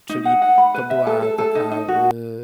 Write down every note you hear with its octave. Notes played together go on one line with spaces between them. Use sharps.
D#4
F#5
F#5
B5
B4
E5
A4
A4
A4
D#4
D#4
F#4